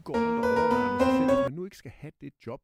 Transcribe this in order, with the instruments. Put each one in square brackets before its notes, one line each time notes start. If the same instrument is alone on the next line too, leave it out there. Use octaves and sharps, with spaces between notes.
[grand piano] A#3 A#4
B4
A#4
B3 B4
C4 C5
C#4 C#5